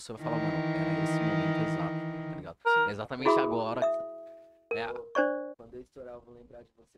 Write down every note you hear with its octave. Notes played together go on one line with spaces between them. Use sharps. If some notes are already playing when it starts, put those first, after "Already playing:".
D#3 E3
A#4
E4 F#4 G#4 E5 B5 D#6
E5 D#6
A#4
D4 C5 D5 C#6